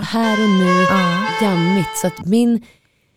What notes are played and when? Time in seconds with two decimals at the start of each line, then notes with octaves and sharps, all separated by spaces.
0.23 C5
0.66 C#5
0.95 C5
1.24 A4
1.53 A4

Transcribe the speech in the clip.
här och nu, ja. jammigt. Så att min,